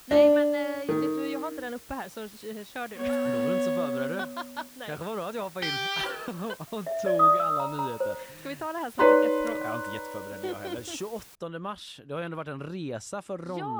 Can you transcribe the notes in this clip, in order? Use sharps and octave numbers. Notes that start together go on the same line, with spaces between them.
D4
D#3
B3 C#5
G4
E5
D5
D#6
E6
A#5
A#5
C5
D#4 B4 C#5 D5 A#5 C6